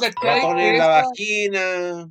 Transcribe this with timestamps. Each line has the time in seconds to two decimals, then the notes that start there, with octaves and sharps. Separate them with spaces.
0.17 B5
0.22 B4
0.27 C6
0.33 G5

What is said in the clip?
ratones en la vagina.